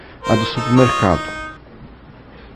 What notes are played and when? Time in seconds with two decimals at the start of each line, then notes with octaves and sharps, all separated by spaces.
0.24 A#4 C5
0.56 D#4 A4
0.76 F4 C#5 D#5
1.08 D#4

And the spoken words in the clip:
a do supermercado.